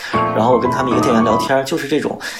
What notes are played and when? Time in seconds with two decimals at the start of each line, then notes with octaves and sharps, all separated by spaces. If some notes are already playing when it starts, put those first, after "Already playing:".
0.13 A#2 F3 A3 C4 C#6
0.52 C6
0.65 B5
0.78 C#6
0.91 D#3 F#3 A3 D6
1.01 D#6
1.10 D6
1.21 C#6
1.30 B5